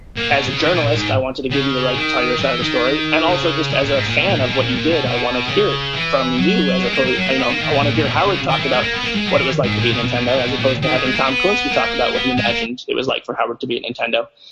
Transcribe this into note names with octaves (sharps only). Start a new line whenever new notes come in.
A#2
B2
C#3
D#3
B2
A#2
G#2
C#3
D#3
E3
D#3
C#3
C#3
A#2
G#2
A#2
B2
A#2
A#2
B2
A#2
A#2
B2
B2
D#3
C#3
E3
F#3
G#3
A#3
A#3
F#3
A#3
B3
A#3
D#3
B2
A#2
A#2
B2
B2
C#3
D#3
E3
G#3
A#3
B3
A#3
G#3
F#3
E3
G#2
A#2
C#3
B2
B2
B2
A#2
B2
A#2
D#3
C#3
G#3
A#3
B3
A#3
B3
G#3
A#3